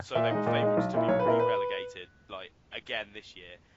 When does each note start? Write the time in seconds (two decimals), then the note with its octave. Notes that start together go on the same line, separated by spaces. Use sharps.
0.15 A#2 E5
0.30 G#3 D#4 D#5
0.46 A#2
0.62 G#3 D#4
0.77 B1
0.94 A#2 A#3 E4
1.09 B1 C#5
1.19 B4
1.25 A#2 A#3 E4 A#4
1.39 B4